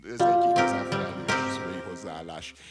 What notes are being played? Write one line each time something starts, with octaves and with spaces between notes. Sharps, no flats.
G3 F4
C4 G4 A#4
G3
C4 G4 A#4